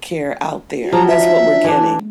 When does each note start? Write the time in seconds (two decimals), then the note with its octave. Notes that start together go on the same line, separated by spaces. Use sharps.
0.92 F3 F#3 A#5
1.08 E5
1.64 E3 D4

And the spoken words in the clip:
care out there. Yeah, That's what we're getting.